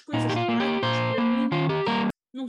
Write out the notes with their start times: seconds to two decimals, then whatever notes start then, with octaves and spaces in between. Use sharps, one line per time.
0.13 A#2 D#4
0.30 G4
0.36 F4
0.49 A#3
0.60 G4
0.83 A#2 C5
1.18 A#3
1.52 D#3 F4
1.69 G4
1.86 G3 A#3 A#4